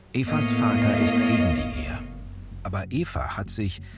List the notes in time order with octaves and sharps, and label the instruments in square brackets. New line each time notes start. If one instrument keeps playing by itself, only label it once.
[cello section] A2 A#3 B3 C#5 D#5 F5